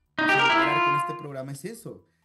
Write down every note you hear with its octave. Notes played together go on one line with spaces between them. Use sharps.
D#4
G4
A#4
E4
F4